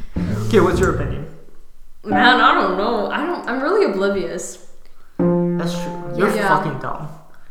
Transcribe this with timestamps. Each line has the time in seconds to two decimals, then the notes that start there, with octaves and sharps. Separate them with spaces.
0.16 F#2 F3 B3 D4
0.28 A2 F#3 G#3 A3
0.73 B1 F2 C#3 A#3
0.91 A#1 F#2
2.10 D4 F#5
5.19 F3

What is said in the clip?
Okay, what's your opinion? Man, I don't know. I don't. I'm really oblivious. That's true. You're Yeah. fucking dumb.